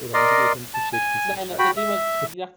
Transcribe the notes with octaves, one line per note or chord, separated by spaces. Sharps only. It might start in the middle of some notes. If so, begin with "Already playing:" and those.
A#4 D5 D#5 C6
A5
G#5
F#4 G5 B5
E5